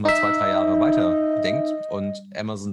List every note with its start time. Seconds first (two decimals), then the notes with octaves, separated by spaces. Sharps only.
0.05 D#4 D#5 E5